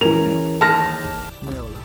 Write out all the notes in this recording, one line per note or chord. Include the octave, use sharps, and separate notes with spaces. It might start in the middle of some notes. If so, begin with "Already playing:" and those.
E3 C#4 G#4 A#4 F7
D#2 D#3 G#4 A5 F6 A#6